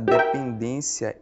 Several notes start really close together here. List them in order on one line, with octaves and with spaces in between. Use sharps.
G4 E5 A#4 G5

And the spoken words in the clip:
dependência